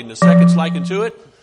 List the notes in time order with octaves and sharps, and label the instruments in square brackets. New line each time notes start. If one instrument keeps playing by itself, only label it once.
[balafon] F3